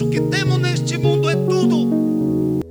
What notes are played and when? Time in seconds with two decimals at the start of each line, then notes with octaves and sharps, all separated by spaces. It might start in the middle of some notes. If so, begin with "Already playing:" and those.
Already playing: C3 D#3 A#3 G#4
0.16 D#4 A#4
0.46 C3
0.74 D#3
1.03 C#3 G#4
1.33 F#3
1.48 F#4
1.62 A#3
1.91 D#4
2.21 C#3